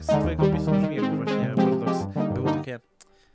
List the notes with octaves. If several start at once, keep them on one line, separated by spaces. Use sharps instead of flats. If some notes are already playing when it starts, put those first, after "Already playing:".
Already playing: D#2
D3 G#3 D#4
D#2
D#3 G3
D#2
D#3 G3
D#3
G#3 C4
D#3
G#3 C4
C3
F3 G#3 C4 G4
C3
F3 G#3 C4 G4
G2
D3 G3 A#3 D#4
G2
D3 G3 A#3 D#4